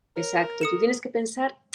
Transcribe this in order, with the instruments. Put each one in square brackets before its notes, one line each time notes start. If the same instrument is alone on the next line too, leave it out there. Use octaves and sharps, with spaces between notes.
[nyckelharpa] A#4 [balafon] C#5
[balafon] A4 [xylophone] D#6 C#7 E7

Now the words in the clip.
Exacto. Tú tienes que pensar